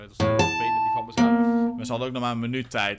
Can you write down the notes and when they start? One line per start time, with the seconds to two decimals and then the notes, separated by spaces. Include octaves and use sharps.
0.20 A2
0.39 A5
1.17 A#3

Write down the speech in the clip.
Dat is Ja. de notabene die van mezelf. maar ze hadden ook nog maar een minuut tijd.